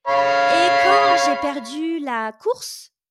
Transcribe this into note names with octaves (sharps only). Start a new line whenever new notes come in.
C#5 F5 B5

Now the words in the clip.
Et quand j'ai perdu la course,